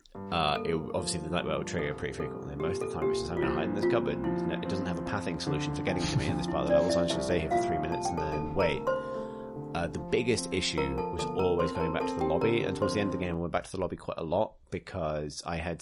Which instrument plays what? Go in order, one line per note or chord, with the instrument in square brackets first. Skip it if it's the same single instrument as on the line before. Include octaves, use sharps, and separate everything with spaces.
[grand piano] G2
[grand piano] A#3 [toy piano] A4
[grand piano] F3
G2
[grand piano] C2 [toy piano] A4
[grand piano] C2 [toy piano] A4
[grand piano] A#2 [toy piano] G4
[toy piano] A4
[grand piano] A#2 [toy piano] G4
[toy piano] F4
[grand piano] A#1 [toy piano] E4
[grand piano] C4 [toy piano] F4
[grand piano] F3 [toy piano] E4
[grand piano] C4
F2
D3
[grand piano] F3 [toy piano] D4
[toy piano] E4
[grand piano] F2 [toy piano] D4
[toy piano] E4
[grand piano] C4 [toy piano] D4 D5
[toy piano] E4 E5
[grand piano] C2 [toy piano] E4 E5
[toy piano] E4 E5
[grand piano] A#2 [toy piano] F4 F5
[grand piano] C2 [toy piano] A5
[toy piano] G5
A4 A5
[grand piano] D3 [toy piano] A4 A5
[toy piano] A#4 A#5
[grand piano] A3
[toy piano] C5 C6
[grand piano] A3
D3
F3
C4
[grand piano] F3 [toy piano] A#4 A#5
[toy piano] A4 A5
[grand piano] G1 [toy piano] A4 A5
[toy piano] A#4 A#5
[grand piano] C4 [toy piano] C5 C6
[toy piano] A5
A#4 A#5
[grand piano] C4 [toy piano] A4 A5
[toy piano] G4 G5
[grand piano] D3 [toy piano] A#4 A#5
[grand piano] F2 [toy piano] C5 C6